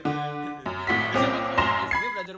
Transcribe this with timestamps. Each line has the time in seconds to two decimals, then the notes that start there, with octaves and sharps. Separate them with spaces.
0.05 D3
0.66 F#2
0.87 G#1 A2 F#4 B6
1.14 C2 A#2 C4 C#4 G5 D6
1.58 A1 F#2 A#5 C6 A#6 E7
1.91 B5 G#6 C7